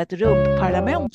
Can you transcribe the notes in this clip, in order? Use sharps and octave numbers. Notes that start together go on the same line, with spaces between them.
C#2 C#5
F2 G3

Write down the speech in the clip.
ett rumpparlament